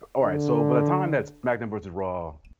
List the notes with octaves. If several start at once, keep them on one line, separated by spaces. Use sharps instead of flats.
D3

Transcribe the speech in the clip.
All right. So by the time that SmackDown versus Raw